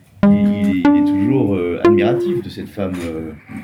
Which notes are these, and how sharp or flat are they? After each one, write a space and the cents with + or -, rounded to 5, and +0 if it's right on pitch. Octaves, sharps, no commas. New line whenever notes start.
G#3 -30
D4 -10
F4 +5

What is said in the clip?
il, est, toujours admiratif de cette femme.